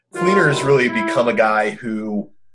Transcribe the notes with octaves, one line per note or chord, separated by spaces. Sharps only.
G2 D#3 F#3 F4
E4
E4